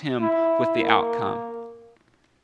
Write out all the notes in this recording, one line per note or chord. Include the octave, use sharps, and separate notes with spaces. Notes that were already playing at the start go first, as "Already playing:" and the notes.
E4
A#3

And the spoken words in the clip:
Him with the outcome.